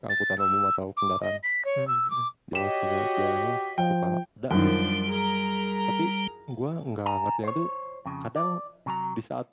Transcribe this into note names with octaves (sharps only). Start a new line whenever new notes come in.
A6
E6
D6
D#5
B6
C#5
E6
D6
F#4 G4 C#5 D#5 B6 E7
F3 G5
F#2 D#3 F3 G3 D4
G#4 A#4 A#5
G#5 A#5
C5 C#5
F2 C#3
D5
C3 F#3 A#5